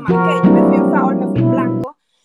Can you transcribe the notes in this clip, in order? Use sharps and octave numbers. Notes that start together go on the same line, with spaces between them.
F3 F#4 A#4
F#3 G3 A#3 C4 D4 E4
B2 E4